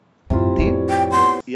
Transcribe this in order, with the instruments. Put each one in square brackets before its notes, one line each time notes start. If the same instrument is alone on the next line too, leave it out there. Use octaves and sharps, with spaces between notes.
[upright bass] F#2 A2 [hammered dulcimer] C3 E4 F4
[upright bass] F2 A2 [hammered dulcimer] E3 C#5 D5
[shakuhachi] G5
[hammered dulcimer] B3 C5 G5 [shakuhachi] C6